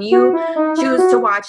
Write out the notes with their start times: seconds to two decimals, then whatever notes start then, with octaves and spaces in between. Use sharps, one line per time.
0.11 F#4
0.33 E4
0.56 D#4
0.77 E4
0.98 F#4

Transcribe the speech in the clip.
you choose to watch